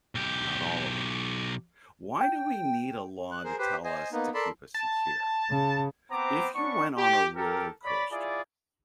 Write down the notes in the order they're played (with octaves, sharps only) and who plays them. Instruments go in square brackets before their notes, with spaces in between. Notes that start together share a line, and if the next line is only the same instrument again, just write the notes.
[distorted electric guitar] B1 G4
[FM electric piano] G5
[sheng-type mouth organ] F#6
G#4 A#4 C5
G4 B4 C5
C5 D#5 G#5
A#3 B3 D#4
A4 A#4 D5 A5 B5 C6
[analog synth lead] A5
[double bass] C#3
[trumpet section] B3 C4 C5 A#5 D6
B3 C#4 D4 C#6
G4
G4 A4 A#4
C#5 D5 B5
E4 F4 G#4 D5